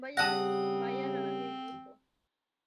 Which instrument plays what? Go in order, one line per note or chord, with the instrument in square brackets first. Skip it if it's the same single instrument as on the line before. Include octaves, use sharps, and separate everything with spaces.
[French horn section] C#3 G3 [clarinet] C4 [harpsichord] F#5 D#6 [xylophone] A5 F#6 A#6